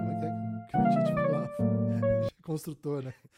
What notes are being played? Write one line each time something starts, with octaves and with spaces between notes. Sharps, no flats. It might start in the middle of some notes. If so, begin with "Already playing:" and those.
Already playing: A2 F3 A3 F5
C#3 E3 G3 A#3 F#5
F5
E5
D#5
D5
C#5
D5
A2 F#3 A#3
C#5